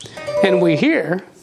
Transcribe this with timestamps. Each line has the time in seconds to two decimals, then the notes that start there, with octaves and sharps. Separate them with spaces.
0.17 D#4
0.27 D5
0.37 B4